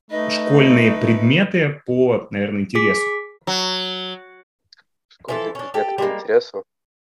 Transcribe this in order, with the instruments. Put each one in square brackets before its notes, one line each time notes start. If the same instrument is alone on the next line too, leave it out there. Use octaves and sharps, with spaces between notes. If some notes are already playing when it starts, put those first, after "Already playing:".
[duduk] A3 [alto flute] D#4 [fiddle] B4 [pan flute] D#5
[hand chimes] G#4 D6 B6
[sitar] F#3
[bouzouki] E3 F3 A4
C#4 D4
G4 A4
G3 G#3 A#3